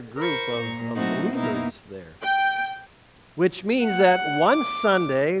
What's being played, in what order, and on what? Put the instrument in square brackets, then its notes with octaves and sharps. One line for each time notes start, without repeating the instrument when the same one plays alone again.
[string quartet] A#4 C5 B5 C#6
A#2 A#5
F#3 A3 C4 D#4 E4 F#4
B2 A#3 D#4 E4 A#4
[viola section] G5
[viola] F#5
D6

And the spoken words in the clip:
group of, of believers there. Which means that one Sunday,